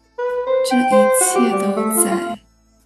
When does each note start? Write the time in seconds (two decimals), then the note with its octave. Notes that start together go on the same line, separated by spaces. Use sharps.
0.18 B4
0.47 C5
0.71 G5
0.92 C5
1.21 F#4
1.35 G4
1.52 G3
1.76 A3
1.96 F4
2.11 F4